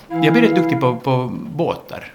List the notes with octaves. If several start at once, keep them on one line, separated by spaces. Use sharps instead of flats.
E3 E4 F5